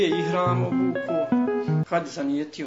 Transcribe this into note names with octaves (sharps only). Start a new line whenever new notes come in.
G#4
B2
C4
C#5
E5
B3
G#4
D#3